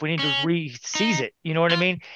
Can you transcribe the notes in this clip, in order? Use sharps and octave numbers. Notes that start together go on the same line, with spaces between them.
C#4
D#4
F4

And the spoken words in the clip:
We need to re-seize it. You know what I mean?